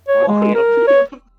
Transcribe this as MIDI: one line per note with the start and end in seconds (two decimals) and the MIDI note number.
0.08 0.25 73
0.28 0.50 56
0.55 0.86 70
0.87 1.01 73